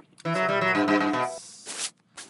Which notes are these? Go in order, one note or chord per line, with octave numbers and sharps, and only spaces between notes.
E3
F#3
G3
F#3
G2
G2
G2
B2